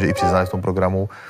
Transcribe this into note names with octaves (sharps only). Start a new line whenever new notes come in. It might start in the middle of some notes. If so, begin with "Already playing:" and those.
Already playing: C5
C#5
G4
C#5
D#5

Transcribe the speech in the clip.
že i přiznali v tom programu,